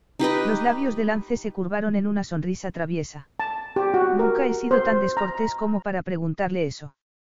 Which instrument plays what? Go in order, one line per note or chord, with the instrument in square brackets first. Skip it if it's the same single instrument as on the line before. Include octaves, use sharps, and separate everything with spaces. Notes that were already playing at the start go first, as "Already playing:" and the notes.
[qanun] D#4 G4 B4 D#5
[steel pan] A5
G4
F#4
A#4
C5
A#5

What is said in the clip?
Los labios de Lance se curvaron en una sonrisa traviesa. Nunca he sido tan descortés como para preguntarle eso.